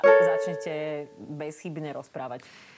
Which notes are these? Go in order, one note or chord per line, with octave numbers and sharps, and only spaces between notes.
A4 A#4 C#5